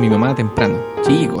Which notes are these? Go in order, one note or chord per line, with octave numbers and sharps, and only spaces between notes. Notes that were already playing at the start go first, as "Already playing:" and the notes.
Already playing: A#2 G4 G#4 C5
A4
A#4
G#4
C3 F3 A#3 G4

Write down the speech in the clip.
mi mamá temprano. Chico,